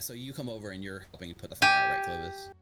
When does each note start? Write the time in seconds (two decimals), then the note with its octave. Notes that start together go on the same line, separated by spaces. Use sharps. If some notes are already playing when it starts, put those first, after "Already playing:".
1.62 G4 G#5